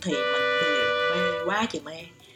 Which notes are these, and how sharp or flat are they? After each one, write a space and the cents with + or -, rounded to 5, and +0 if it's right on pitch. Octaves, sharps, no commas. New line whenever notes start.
B4 +0 D5 +10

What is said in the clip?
thì mình đều mê quá trời mê.